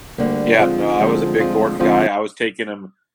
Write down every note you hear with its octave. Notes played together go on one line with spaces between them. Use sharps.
D2 D3 G3 A#3
D3 F3 G#3 C4 F4
D3 F3 G#3 C4 F4
D3 F3 G#3 C4 F4
D3 F3 G#3 C4 F4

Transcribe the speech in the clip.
Yeah, no, I was a big Gordon guy. I was taking him.